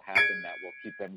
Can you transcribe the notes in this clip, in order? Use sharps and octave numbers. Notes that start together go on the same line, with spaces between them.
G#6 C#7 D7